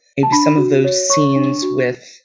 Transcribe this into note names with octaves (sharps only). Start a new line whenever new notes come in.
A5
D4 B5
F#4
C#5
C#5 C#6
D4
F#4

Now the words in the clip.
maybe some of those scenes with